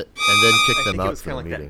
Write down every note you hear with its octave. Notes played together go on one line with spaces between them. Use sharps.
D6 D#6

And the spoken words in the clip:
and then kick I them think it out was for the like meeting.